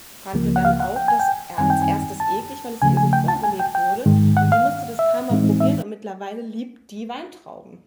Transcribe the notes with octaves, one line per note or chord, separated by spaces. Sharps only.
C#2 C#3 F3 A#3
F#5
F5
F#5
G5
G#5
G5
F#2 D#3 G3 C4 D#4 G#5
G5
G#5
A5
D2 C#3 F3 A3 G#5
G#5
G5
A5
G#5
G5
G5
G#2 D#3 G#3
F#5
F5
E5
A2 E3 G#3 C4 D#4
E5